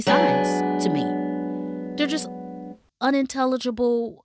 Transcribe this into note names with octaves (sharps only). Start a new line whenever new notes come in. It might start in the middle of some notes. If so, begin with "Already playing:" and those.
F#3 G#3 B3 D4 G#5